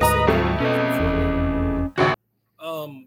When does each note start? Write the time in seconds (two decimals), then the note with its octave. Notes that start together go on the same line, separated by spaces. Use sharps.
0.01 D2 G#2 B4 D#5 A#5
0.27 F2 F#3 A3 F4
0.60 B2 C#4 D#5
1.00 F1 E2
1.98 A#1 D#2 C#3 F#4